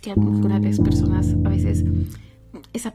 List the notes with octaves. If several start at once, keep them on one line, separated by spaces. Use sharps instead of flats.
G#2
F1 A2 E3 D4